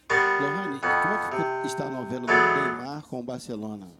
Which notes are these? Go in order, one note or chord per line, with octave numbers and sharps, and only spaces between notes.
G3 B3 A#4 A5 C6 C#6
F2 B3
C3
E3 F#3 G#3 B3 D4 A4